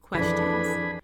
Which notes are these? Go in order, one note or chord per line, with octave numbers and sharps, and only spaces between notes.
F2 E3 D4 G#4 A4 B4 B5